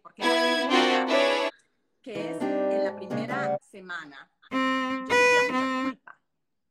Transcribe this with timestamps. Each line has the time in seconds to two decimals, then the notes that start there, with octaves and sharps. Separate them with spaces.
0.21 B3 E4 G#6
0.69 C4 D4 F4 F#4 A#4 D5
1.07 D4 E4 G#4 B4 C#5
2.15 E3 D#4
2.40 G3 C4 D4 D#4 G4
2.86 G#2
3.10 A#2 C#3 G#3 C4 D4
3.28 D2 C#3 G3 F#5
4.53 C4
5.10 B4
5.51 C4